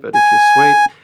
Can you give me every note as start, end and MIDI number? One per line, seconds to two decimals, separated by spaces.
0.14 0.85 80